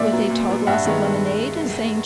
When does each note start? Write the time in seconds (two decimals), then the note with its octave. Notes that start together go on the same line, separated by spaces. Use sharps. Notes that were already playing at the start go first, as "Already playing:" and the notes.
Already playing: A#2 D5 E5
0.12 F#3 B3
0.30 A#2
0.49 F#3 B3
0.67 G2 E5 F#5
0.85 D#3 G#3 B3
1.04 G2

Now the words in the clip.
with a tall glass of lemonade and saying